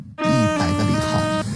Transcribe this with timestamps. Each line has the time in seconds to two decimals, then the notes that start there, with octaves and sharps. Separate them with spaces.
0.20 D#4
0.56 D4
0.94 D#4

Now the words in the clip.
一百个礼号，